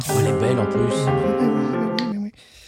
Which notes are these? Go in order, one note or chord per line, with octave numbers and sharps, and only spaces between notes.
G#2 G4
C4
G3
G#3
G#3
C4
D#2 G4
C4
D3
C3
F3
F3